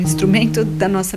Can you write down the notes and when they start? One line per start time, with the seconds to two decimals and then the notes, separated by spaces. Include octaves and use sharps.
0.05 D#3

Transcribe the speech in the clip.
instrumento da nossa